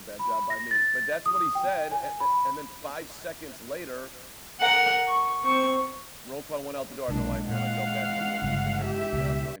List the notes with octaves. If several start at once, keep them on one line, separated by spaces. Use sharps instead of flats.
B5
A#6
A6
D#6
G5
G#5
B5
A#4 F#5
C#6
C4 C#6
B1 C3 G#3 A#3 D4
A#2 F5 F#5
G1 G2 C#3
G4 E5
C#2 B2